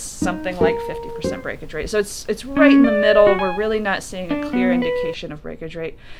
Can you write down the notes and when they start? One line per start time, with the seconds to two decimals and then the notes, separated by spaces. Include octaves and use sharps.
0.22 D#4
0.61 A#4
1.24 C5
2.57 C#4
2.84 D5
3.27 F#4
3.39 G#5
4.31 D4
4.53 B3
4.82 B4